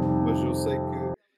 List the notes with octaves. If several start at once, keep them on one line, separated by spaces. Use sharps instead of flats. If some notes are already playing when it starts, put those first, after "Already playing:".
Already playing: F2 C3 D#3 G3